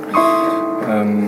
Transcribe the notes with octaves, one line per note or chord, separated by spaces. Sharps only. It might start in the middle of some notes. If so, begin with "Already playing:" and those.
E4 E5 C6 C#6 D#6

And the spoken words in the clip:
Euh,